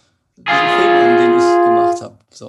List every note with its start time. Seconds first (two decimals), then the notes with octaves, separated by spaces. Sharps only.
0.48 F4 G#4